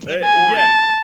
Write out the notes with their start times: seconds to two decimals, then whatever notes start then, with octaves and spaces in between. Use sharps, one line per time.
0.24 G#5
0.59 A5